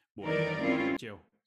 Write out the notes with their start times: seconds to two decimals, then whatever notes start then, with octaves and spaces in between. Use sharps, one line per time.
0.21 D#3 E3 G3 D#4 A#4 D5
0.61 G#3 C4 C#4 E4 F4